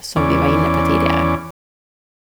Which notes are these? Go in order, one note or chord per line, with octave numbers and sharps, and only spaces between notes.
E2 C#4 D5